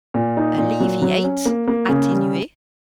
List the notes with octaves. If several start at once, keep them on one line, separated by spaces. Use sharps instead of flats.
A#2
D#4
A#2
F#3
F#3
C#4
A#3
A#3
C#3
G3